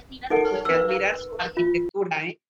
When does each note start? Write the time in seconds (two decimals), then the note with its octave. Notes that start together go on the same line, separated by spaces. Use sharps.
0.30 D#4 A4 A#4 F#5
0.65 B4 E6
1.57 F4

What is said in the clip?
Y admirar, su arquitectura, ¿eh?